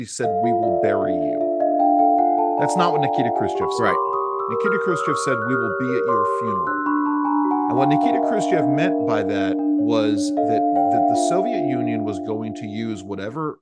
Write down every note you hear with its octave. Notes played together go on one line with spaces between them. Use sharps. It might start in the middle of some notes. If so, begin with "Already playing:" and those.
A4 D#5 F5
F4
D5 E5
A4
D4 E5
D5 E5
F4 E5
D4 D#5 F5
D4 F5 G5
A4 F5 G5
F4 F#5 G#5
A4 G5 A5
D5 G#5 A#5
A4 F#5 G#5
D5 F5 G5
F4 E5 F#5
G4 F#5 G#5
G4
B5 C#6
A#4
C6 D6
C#5
G4 C#6 D#6
G4
D6 E6
A#4
D#6 F6
A#4
C#5 D#6
E6
C#5 C#6 D#6
C#5 F6
F#6
G4 D#6 F6
C#5
A#4
C#5 C6 D6
G4
F#4 C6 D6
D4 E6 F#6
D4 B5 C#6
D4 A5 B5
D4 G#5 A#5
F#4
F#5 G#5
D4
F5 G5
D4
A#4 E5 F#5
F#4 D#5 F5
D4
D#5
D4 E5
A#4
A#4
D4
D4
D4
C#5
D4
C#5
A4 D#5 F5
D4
C#5 F5 G5
D4 E5 F#5
F4 E5
F4
D4
D4